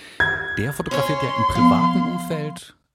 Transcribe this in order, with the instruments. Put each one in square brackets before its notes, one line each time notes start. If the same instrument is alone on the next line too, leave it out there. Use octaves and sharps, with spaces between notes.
[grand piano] G#6
[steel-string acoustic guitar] C#4 C#5 [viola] C6
[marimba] F3 B3 [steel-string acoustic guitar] F5